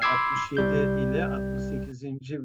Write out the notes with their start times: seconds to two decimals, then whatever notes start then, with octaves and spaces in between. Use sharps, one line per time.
0.02 B5 C6 D6 E6 G#6 C7
0.57 C2 G3 G6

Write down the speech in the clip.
67 ile 68.